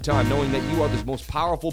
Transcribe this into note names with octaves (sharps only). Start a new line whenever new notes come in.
G#1 G#2 D#4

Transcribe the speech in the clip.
time, knowing that you are the most powerful